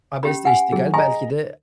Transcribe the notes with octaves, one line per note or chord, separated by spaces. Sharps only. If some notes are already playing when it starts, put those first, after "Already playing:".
C#4 G4 B5
F#5 G#5
F#3 G#4
D#5 G#5 A#5